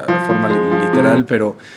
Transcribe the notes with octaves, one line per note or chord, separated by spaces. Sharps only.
F3
F3
G#3
F3
C3